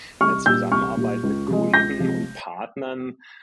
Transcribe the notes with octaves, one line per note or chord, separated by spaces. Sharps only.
C2 C#6 F6
A#2 G3 E6 G6
C2 C#6 F6
A#2 G3
C#2
C3 F3 G#3
C#2 G6 A#6
C3 F3 G#3